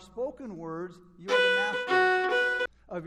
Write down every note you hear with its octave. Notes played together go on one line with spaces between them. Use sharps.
B4
F#4
B4